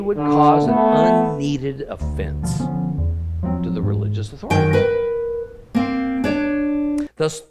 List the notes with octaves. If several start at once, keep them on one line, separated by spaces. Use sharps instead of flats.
D3
A3 B3
D2
B2 D3 F3
D3 F3 B3 C#4
E2
F3 F#3 A3 C4
G#2
F#2 D#3 G5
A#4 B4
A#3 C4
D4 C#5 D5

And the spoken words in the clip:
would cause an unneeded offense to the religious authorities. Thus,